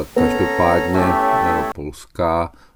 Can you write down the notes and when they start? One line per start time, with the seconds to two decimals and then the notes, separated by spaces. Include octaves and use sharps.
0.16 B3 C#4 A4 A#5
0.94 A3 C#4 E4 G4